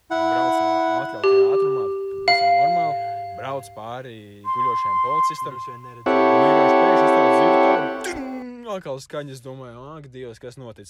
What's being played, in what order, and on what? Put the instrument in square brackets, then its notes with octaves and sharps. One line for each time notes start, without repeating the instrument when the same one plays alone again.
[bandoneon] E4 F#5
[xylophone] G4
F5
[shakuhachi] C6
[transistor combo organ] C4 E4 G4 A4 C#5 F#5